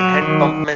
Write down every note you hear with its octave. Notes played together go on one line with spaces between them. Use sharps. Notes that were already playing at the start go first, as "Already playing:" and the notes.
Already playing: F#3
D#3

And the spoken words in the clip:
हैंडपंप में